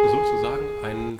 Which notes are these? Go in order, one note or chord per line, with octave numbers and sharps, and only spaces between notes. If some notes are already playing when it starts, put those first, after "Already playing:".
Already playing: G#4